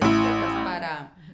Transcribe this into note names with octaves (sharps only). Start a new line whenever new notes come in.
A1 E4